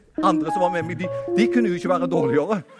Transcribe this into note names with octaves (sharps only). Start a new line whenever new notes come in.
D#4
G#5
A#2
C#5
F4
C4
A#4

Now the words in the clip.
andre som var med meg, de, de kunne jo ikke være dårligere.